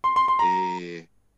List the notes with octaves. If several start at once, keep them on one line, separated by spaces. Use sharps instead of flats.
C6
C6
C6
A#5